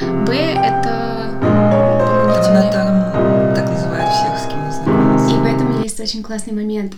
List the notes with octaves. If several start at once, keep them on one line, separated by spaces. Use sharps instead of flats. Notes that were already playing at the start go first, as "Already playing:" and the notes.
Already playing: C#2 C3 F3
G5
A#1 A#2 G#3 D#5
C#5
C5
D#5
C2 A#2 G3 D#5
G#5
C#2 C3 D#3 G#3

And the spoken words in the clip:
Б— это... Помогите там мне. Она там так называют всех, с кем она знакомится. И в этом есть очень классный момент.